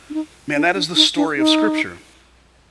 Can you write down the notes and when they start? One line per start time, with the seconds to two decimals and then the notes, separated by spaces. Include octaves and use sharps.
0.10 D4
0.14 D#4
0.55 D4
0.75 D4
0.95 D#4
1.16 D4
1.37 D#4